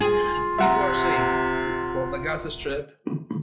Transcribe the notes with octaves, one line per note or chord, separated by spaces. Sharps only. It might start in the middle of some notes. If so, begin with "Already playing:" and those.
F4 G#4
C3 E5 F#5 A#5